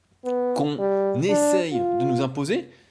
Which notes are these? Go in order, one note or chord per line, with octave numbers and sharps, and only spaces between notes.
B3
G3
D4
F4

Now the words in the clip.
qu'on essaye de nous imposer